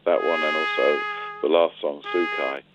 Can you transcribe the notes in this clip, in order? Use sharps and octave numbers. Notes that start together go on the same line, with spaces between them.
G#4
G#4